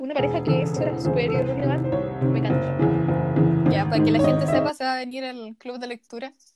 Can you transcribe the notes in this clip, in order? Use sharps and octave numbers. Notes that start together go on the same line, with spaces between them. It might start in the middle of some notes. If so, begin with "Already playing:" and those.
E1 G#4
E2 C#3 E3 A4
E1 C5
E2 C#3 E3 C5
A4
C2 C5
C3 D#3
C5
C2 C#5
C3 D#3
F#1
E2 C#3 E3
F#1
E2 C#3 E3
G#1
G#2 D#3
C#5
G#1 D#5
E5
D#3 D#5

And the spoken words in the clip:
una pareja que eso era súper irrelevante. Me encantó. Ya, para que la gente sepa, se va a venir el club de lectura